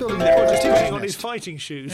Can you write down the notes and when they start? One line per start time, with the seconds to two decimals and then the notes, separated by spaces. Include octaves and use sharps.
0.09 A#3 C#4
0.20 C4 E4
0.37 C#4 F4
0.53 F4 G#4
0.65 E4 G4
0.75 C#4 F4